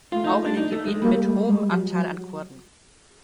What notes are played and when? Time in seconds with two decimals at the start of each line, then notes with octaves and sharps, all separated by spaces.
0.12 A3 F4
0.24 D#4
0.46 D4
0.57 D#4
0.72 A3
0.87 G#3
1.02 G3 A#3
1.24 A3
1.47 G#3
1.69 F#3
1.91 F#3